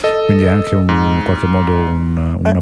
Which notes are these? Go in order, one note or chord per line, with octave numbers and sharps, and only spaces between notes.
A4 D#5
G#2